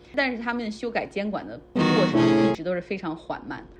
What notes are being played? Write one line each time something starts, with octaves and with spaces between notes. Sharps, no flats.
D#3 E3 G3 B3 F#4
A2 C3 C#4 D4 E4 G#4 A4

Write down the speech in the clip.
但是他们修改监管的过程一直都是非常缓慢。